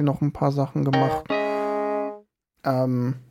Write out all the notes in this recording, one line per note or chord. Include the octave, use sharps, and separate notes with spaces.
D#3 A#4 C#5 G5
G#3 C#4 D#5 E5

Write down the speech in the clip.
noch ein paar Sachen gemacht. Ähm,